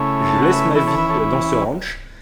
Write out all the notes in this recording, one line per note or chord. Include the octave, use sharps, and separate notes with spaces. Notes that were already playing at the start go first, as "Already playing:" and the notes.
Already playing: C#3 A3 C#4 E4
A5
F#5
B4 E5
E3 C#4 E4 B4 E5
A4 C#5
B4 E5
A4 C#5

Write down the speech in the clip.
je laisse ma vie euh, dans ce ranch,